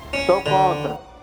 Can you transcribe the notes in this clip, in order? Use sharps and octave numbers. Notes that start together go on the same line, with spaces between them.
C#4
D3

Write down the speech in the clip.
Sou contra.